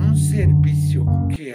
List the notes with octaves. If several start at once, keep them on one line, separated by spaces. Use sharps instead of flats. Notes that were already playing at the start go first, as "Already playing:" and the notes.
Already playing: F#2 D3 A3
F#2 D3
F#2 C#3 A#3